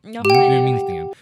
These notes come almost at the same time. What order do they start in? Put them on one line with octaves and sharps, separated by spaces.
G4 G5 F#5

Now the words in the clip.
Mm. Ja, Mm, nej, du är minstingen.